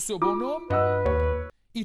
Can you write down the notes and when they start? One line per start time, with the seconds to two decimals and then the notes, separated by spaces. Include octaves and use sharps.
0.22 F4 D6
0.70 G2 B4 D#5 F#5 E6
1.06 D#2 C#5